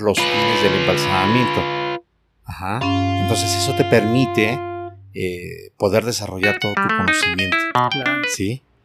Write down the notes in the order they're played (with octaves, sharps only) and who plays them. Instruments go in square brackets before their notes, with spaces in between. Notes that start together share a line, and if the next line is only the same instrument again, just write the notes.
[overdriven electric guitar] F4 B4
[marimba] G2 C#4 [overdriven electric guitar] F4
[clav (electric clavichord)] F#4
F#5
G3
A3
D#4
G#4
D#5
E4
B2
G5
D4
B4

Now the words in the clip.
los fines del embalsamamiento. Ajá. Entonces eso te permite eh, poder desarrollar todo tu conocimiento. Claro. ¿Sí?